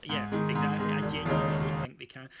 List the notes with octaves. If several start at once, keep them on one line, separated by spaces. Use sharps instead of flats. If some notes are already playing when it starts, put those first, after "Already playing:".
G#2
D#3 G#3
G#2
D#3 G#3
E1
D#2 C#3 G#3 D#4
E1